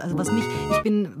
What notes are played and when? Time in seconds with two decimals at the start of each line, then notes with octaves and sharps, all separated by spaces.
0.11 D3 D#3 C4
0.26 G#2 G#4 A#5 F#6
0.39 B2 C#7
0.55 D2
0.68 D#5 D6